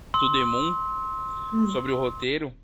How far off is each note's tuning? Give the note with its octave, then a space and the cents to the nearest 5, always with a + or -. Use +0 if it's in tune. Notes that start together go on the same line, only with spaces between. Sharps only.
C6 +10 E6 -35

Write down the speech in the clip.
To The Moon, Hum. sobre o roteiro.